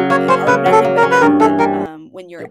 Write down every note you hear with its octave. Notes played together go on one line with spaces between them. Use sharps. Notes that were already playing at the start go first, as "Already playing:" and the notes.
Already playing: C#3 F#3
A#3 C#5
C#4 C5
C#3 B4
F#3
A4
A#3
A#4
C#4
B4
G2 A#4
E3 A4
G3 A#4